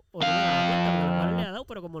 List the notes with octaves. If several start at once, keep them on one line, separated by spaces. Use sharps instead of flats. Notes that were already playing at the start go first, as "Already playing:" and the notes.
F2 F5